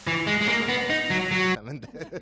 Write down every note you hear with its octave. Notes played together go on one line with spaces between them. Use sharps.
E3
G#3
G#3
A#3
B3
D#4
F#3
F#3